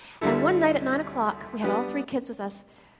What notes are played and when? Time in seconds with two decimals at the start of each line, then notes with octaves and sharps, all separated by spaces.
0.21 D2 D3 G3 E4 A4
1.62 G3 B3 D4 G4 B4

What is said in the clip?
And one night at nine o'clock, we had all three kids with us.